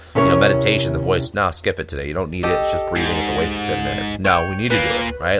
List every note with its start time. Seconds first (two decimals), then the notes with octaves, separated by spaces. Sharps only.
0.15 C3 C#4 E4 A#4 C#5
2.43 G4 A4 D#5
2.96 G#2
4.24 C#5 G5
4.70 A#2 A#3 B4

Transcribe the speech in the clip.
you know, meditation, the voice, no, skip it today. You don't need it. It's just breathing. It's a waste of 10 minutes. No, we need to do it, right?